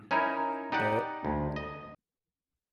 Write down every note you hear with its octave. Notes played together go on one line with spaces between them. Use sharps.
C#4 D#4 E4 A#4
D#4 G4 D5 F#5
D2
D#5